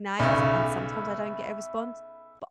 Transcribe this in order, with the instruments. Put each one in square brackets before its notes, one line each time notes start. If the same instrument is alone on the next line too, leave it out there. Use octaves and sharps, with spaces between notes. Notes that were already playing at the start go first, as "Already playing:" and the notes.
[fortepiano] B1 C#3 [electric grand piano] E5 B5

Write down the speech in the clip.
names and sometimes I don't get a response, but